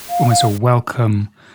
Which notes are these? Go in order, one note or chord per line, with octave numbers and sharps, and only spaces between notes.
F5
F5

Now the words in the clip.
almost a welcome